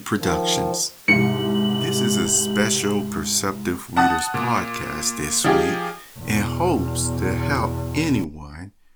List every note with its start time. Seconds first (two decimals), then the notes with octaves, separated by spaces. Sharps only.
0.19 D#3 F3
1.08 C2 G#2 B2 G#3 G4 C#7 F#7
3.96 F#5 A5 D#6 F#6
4.34 A#2
5.44 F3 D#4 G4 G#4
6.18 E2 B2